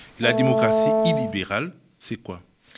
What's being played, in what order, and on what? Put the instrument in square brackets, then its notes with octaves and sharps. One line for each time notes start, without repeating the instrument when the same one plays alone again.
[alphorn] A3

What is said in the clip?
la démocratie illibérale, c'est quoi?